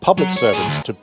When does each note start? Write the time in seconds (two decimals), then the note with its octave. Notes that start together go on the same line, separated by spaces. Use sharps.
0.18 F#3
0.37 C#5
0.53 A2 G#4
0.68 D2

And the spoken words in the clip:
public servants to